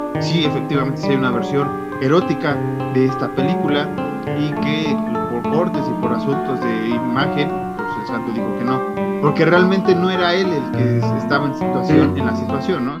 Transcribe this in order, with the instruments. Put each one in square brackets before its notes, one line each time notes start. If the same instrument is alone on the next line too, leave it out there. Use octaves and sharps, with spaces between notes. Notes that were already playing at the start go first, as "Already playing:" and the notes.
Already playing: [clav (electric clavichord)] D4
D#3
C4
D#3
G3
F#3
G4
C5
C4
C3
C4
G4
F#3
D3
C4
D3
A3
A3
A4
A3
D#4
A3
F#4
C5
D#4
F#3
F#4
A#4
C4
G3
G4
G3
C4
A3
F#4
A4
D#4
A#2
A3
D#4
F#3
F#2
A3
C4